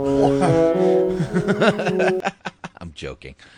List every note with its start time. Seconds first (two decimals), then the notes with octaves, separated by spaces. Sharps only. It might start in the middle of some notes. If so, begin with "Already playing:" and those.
Already playing: C#3
0.45 E3
0.73 F#3
1.29 G#3
1.85 F#3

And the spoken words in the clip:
oh, I'm joking.